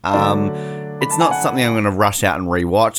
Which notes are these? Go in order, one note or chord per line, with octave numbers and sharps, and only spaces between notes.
F5
D3 F#3 A3 D5
B5
A5
G#5
F#5